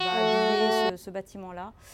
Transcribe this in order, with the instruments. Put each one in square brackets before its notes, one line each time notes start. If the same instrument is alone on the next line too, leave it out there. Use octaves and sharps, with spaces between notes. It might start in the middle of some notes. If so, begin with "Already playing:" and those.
Already playing: [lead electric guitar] F#4
[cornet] A3
A3